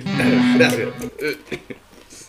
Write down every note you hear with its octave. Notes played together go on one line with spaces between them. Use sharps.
G3
C#3
B2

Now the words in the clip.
ah, gracias. Eh,